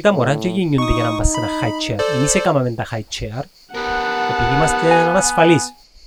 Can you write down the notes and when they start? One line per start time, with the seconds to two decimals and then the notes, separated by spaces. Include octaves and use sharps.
0.13 A2
0.78 D#4 C#6 D#6
1.35 B5
1.99 A4 C5 D5
3.75 B3 G4 A#4 F#5 A5
4.91 G#5